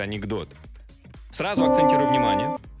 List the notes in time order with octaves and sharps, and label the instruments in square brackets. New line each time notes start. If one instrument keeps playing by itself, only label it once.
[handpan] C4 [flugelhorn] D4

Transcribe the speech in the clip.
анекдот. Сразу акцентирую внимание.